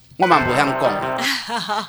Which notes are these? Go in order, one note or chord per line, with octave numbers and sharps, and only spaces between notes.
B4
C3 A4 C5
D#3 G3
C3
D#3 G3
C3